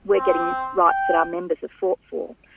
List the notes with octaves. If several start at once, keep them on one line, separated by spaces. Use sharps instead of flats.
C4
G5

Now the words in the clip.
we're getting rights that our members have fought for.